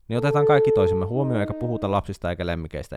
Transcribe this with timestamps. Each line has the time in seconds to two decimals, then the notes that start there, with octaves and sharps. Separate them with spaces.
0.14 A4
1.15 D#4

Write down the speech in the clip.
Niin otetaan kaikki toisemme huomioon, eikä puhuta lapsista eikä lemmikeistä.